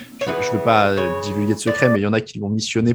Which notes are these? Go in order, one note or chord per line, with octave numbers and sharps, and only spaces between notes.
C#5
C#3 E3 B3 B4
C#3 E3 C#5
A2 G#3 B3 D5